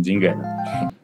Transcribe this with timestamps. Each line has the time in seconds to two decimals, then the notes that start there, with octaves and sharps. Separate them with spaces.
0.15 A2 F3 G#3
0.29 A5
0.44 F5
0.58 G5
0.67 E5
0.73 C3 F5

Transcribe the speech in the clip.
деньгами.